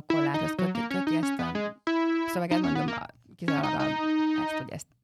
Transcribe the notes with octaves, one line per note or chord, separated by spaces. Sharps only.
E4
D#4
F#3
A#3
C#4
D#4
C#4
B3
G#3
E4
D#4
C#4
B3
A#3
C#4
D#4
D#4